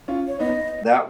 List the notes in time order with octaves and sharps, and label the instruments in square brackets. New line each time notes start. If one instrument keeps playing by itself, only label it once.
[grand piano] C#4 F4
[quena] C#5
[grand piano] B3 D#4 [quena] D#5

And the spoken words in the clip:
That